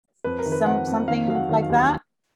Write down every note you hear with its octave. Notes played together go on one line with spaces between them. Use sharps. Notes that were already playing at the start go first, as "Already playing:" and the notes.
F2 B4
A#4
D#3
B4
F2 F#5
F2
D#3 F5
F#3 F5
F#5
D#3
F5
D#2